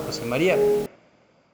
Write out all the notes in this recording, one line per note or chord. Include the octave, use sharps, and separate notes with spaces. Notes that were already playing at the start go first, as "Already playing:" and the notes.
Already playing: C3 D#3 G#3 D#4 A#4
D#3 G3 A#3 C#4 G#4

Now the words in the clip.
José María,